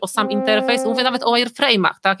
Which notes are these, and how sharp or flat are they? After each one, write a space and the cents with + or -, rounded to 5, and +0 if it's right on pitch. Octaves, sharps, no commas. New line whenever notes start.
C4 +5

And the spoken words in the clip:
o sam interfejs, mówię nawet o wireframe'ach, tak?